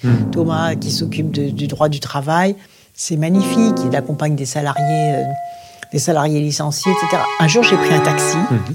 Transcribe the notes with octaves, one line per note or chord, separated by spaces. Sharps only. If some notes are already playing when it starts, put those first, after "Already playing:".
A1 G#2 C3
B2 F3 A#3 C4
F5
G#4 G#5 B5 C#6
D3 F#4 G#5 D#6 B6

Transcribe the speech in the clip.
Mm. Thomas, qui s'occupe du droit du travail, c'est magnifique. Il accompagne des salariés, euh, des salariés licenciés, etc. Un jour, j'ai pris un taxi. Mm-hmm.